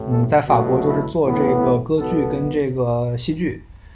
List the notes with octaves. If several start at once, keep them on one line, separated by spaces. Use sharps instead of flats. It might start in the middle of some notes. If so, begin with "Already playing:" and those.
Already playing: A1 A2 A3
A4
C#2 B2 F#3 A3 F#4
E4
A2 E3 B3
E4
B1 B2 B3 A4